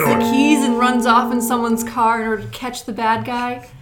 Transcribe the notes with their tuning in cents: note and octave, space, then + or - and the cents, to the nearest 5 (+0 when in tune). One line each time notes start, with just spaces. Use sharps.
A#3 +0 G#4 +0 A5 +0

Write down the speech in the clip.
the keys and runs off in someone's car in order to catch the bad guy.